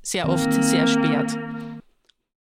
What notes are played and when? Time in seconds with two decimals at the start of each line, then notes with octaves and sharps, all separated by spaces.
0.24 D#3 A#3 C4